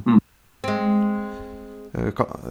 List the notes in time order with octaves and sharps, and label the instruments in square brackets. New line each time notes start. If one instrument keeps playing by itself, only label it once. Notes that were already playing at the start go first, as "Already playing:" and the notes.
[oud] G#3 C4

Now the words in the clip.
Mm. Eh,